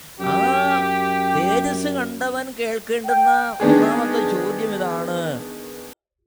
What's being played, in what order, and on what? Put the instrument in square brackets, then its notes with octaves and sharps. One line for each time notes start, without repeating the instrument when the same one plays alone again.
[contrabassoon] F#2 [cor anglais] G4
[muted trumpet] G5
[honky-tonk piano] D#3 B3 D4 G#4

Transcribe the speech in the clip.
ആ തേജസ് കണ്ടവൻ കേൾക്കേണ്ടുന്ന ഒന്നാമത്തെ ചോദ്യം ഇതാണ്.